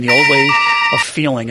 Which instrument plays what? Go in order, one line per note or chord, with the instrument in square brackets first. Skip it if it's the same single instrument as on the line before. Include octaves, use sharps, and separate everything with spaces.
[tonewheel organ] A#5 [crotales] B6 D7
[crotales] D6